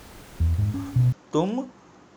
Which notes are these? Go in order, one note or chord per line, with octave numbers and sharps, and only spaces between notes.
E2
G#2
C#4
B2